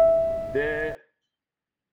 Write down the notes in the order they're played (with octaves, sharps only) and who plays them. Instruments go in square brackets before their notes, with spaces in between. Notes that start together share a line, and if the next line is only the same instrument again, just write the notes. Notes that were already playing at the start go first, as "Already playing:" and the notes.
Already playing: [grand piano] E5